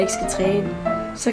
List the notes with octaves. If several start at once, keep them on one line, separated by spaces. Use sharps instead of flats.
A3 E5
F5
C3 D#5
D5
E2 D5
F3
A2 E5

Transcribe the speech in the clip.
ikke skal træne. Så